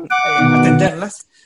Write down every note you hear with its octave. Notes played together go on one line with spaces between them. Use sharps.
F#5 D6
B2 D#3